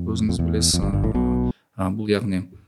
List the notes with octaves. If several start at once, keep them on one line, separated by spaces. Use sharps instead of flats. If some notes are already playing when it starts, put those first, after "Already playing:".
Already playing: F2
F2
E2
F2
G1 G2
G1 G2
A1 A2
B1 B2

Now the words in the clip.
Өзіңіз білесіз ә, бұл яғни